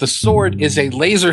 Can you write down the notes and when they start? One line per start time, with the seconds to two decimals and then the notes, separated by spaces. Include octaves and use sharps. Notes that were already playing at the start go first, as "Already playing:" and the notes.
0.23 A2
0.29 F2
0.35 C3
0.41 G2